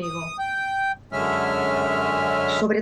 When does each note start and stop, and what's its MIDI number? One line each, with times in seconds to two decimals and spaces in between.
0.03 0.37 87
0.39 0.92 79
1.13 2.60 42
1.13 2.60 50
1.13 2.60 56
1.13 2.60 61
1.13 2.60 76
1.13 2.60 89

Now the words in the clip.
ego? Sobre